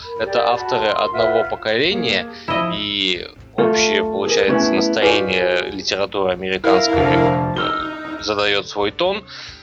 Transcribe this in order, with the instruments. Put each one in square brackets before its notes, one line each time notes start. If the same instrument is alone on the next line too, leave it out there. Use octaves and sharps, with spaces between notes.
[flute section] A#4 B5
G4 G#4 A#4 D5
F#4 A5 B5
A#4 C6
F4 B4 E5 F#5
F4
[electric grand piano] A#3 G#4
[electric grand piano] F3 E7 [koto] E4 D#5
[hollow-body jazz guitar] A3 F4 A4
G#4 A#4
A3 B3 C#4 E4 G#4
D#4 F4 F#4 G#4 B4 D5
[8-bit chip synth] E4 A#4 F5
[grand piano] F1 D3 F3
[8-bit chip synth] D#4 [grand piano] E6 F6 G7